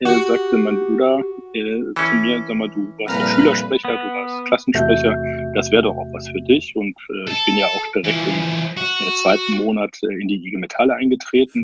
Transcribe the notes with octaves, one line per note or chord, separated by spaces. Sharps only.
F#4 G4
E3 C#4 A4
C2 F2 A#2 B4 A#5 F6
B3
E2 C3 A3 F#4 E5 G6
A4
E3 F3
F#4